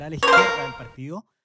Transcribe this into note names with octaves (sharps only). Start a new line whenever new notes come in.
C#5
C5
F5
A#4